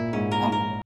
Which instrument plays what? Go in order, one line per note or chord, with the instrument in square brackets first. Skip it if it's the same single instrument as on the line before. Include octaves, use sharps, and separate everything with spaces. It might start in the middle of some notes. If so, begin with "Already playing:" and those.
Already playing: [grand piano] A#2 [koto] E4
[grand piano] G#2 [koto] C#4
[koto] A#4
A#4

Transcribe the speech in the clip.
あの、